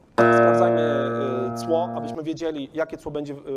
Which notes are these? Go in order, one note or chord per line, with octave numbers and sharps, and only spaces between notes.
A#2 E5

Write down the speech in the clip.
Sprawdzajmy y, cło, abyśmy wiedzieli, jakie cło będzie